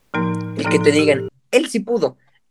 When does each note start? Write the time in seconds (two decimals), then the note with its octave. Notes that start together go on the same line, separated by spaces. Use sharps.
0.14 A2 F3 A#3 D#4 A#4
0.64 A2 F3 A#3 D#4 A4
0.81 A4
0.99 G4